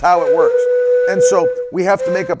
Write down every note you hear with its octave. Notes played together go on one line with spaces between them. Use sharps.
C5
B4
A#4
B4
C5